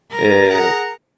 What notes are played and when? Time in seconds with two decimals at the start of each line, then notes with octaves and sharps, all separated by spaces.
0.10 A#4
0.50 G#4 F#5 A#5